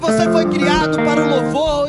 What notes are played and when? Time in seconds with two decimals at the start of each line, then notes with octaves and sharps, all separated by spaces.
0.08 A3
0.26 F3
0.45 G2
0.62 F3
0.81 D#3
0.98 A#3
1.17 D#3
1.35 A#3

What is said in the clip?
você foi criado para o louvor